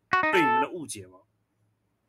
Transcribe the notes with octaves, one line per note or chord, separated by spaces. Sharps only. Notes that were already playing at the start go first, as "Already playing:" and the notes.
F#4
D#4
A4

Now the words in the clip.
对你们的误解吗？